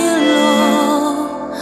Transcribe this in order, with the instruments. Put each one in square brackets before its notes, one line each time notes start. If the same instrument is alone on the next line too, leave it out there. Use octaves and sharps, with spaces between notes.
[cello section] A3 [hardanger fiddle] C5 E5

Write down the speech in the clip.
落，